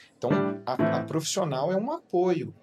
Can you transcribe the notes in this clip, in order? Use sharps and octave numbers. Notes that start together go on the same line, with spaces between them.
A2 G3 D4 G4 D5
A2 E3 A3 C4 E4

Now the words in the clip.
Então, a, a, profissional é um apoio.